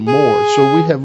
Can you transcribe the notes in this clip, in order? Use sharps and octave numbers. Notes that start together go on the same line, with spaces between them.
G#4